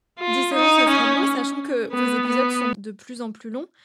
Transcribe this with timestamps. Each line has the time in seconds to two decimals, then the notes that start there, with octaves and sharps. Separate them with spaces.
0.19 F4
0.54 D#4
0.89 C#4
1.92 B3
2.27 B3